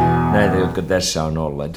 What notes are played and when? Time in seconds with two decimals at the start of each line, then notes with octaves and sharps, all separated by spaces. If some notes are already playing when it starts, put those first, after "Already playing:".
Already playing: E2 B2 G#5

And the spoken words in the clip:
näitä, jotka tässä on olleet.